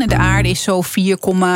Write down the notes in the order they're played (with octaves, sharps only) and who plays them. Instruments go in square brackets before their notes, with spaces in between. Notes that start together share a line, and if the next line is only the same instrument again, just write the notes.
[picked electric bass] B1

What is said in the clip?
En de aarde is zo 4,6